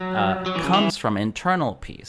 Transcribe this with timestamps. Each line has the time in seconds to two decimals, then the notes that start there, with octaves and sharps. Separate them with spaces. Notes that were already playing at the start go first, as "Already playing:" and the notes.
Already playing: F#3
0.46 F#3
0.55 E3
0.64 C#3
0.73 E3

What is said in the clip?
Uh, comes from internal peace.